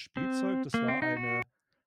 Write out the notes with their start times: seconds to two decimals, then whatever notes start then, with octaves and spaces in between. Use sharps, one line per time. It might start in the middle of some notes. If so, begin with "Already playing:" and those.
0.17 C4
0.74 A#3
0.88 C4
1.02 D#4
1.17 F#4